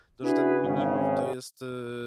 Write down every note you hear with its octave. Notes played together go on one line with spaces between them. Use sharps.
D4 E4 F#4 G#4 B4
G#1 C#3